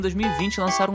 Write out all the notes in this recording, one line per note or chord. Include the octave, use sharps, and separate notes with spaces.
G#4 B4 A5
B5
E4 G4 C#6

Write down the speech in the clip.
2020 lançaram